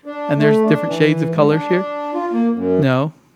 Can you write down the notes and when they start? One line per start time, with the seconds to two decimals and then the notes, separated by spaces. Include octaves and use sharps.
0.06 D4
0.38 A3
0.65 D4
0.87 E3
1.31 G#2
1.50 D4
2.14 F4
2.33 A#3
2.55 F#2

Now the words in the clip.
and there's different shades of colors here? No,